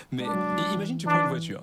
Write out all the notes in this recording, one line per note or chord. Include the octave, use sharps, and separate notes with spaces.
G#3 D4
F#3
E3
E3 D4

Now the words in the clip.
Mais imagine, tu prends une voiture.